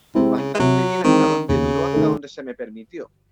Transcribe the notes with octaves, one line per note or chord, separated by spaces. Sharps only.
C3 G#3 C4 E4
C#3
G#3
C3 F#3
D#3 E3 G#3 C4 D#4
D#2 C#3
D#3 A3